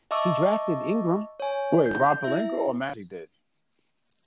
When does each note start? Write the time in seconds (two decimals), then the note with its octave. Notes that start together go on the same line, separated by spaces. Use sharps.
0.11 D#5 E5 A5 C#6 D6 E6
1.40 C#5 G#5
1.86 G6
2.24 E4 E5